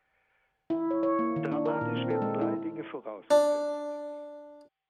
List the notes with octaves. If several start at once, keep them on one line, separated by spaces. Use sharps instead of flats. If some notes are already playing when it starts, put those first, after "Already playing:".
E4
C#5
C#5
A#3
D#3
D4
A#4
A#2
C4
A4
G#3
E4
D4